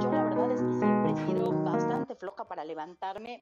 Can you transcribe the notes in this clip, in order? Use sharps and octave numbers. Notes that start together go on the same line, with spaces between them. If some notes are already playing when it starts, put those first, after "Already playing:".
Already playing: B2 G#3
D#4
B3
B2
G#3
D#3
F#3
D#3
A#3